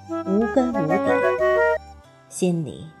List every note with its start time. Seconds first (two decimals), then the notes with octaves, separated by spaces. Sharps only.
0.09 E4
0.25 E4
0.41 G#4
0.57 E4
0.73 C#4 E5 G#5
0.89 C#4 D#5 F#5
1.06 B4 D#5 F#5
1.22 F#4 C#5 E5
1.38 F#4 D#5
1.54 A#4